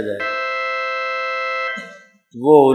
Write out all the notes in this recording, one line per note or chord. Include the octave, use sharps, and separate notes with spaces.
C5 E5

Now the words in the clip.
جائے۔ وہ